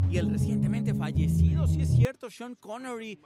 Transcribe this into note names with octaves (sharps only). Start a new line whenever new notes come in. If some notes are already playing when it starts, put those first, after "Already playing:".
Already playing: F#2
C#3 G#3
C#3 G#3
C#3
C#3
E2 E3
E2
D#3
E2
B2